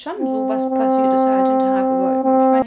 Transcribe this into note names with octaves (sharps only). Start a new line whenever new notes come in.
C4
C4
C4